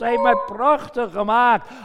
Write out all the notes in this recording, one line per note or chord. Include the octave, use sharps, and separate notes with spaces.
A#5
C#5
C6
B5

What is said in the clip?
heeft mij prachtig gemaakt.